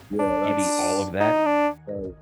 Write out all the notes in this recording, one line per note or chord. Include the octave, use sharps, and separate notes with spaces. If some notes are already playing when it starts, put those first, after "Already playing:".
D4
D#4
D4